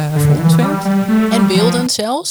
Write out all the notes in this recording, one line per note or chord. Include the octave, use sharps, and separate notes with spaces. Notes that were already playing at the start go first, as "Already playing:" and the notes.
D3
E3
G3
G3
A3
G3
F3